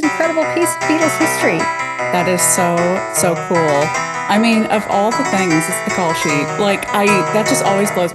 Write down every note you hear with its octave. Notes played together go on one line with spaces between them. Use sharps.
F#3 G3 G4
C4
B2
E4
C3 G3 G4
F#3 A3 A4
C2 G3 G4
C2 F#4
G3 E4
C4
B2
B2
E3
B3
A2 F#4
A2
D#3
F#3
G2 E4
F#4
B3
G3 G4
E3 C4 C5
B3
F#2
D#4
G2
F#3
A1 E4 E5
F#4 F#5
C4
F#4 F#5
E3 G4 G5
A3
A2 F#4 F#5
E4
C5
D#3 D#4 D#5
F#3
G2
B3
D#3 E4 E5
F#3
D#2 F#4 F#5
A3
G2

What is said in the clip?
incredible piece of Beatles history. That is so, so cool. I mean, of all the things, it's the call sheet. Like, I, that just always blows